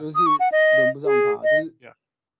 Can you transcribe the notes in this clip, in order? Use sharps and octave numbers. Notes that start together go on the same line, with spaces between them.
D#6
C#6
F#5
D#5
G#4
D#5